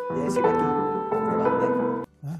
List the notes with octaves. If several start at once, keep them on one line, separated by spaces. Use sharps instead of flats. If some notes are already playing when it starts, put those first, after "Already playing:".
Already playing: B4
E2
G3
B4
E2 A4
D3
G3
G3
F1 A4
F2
C2 B4
B3
C2